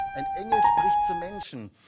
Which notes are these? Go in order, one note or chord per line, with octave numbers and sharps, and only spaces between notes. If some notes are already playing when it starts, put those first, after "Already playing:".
Already playing: G5
G#5
A#5
G#5